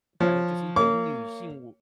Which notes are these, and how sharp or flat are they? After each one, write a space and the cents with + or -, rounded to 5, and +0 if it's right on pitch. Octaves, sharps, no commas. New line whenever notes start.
F3 +0 C#5 +0
A#3 -25 C#5 +10 D6 -35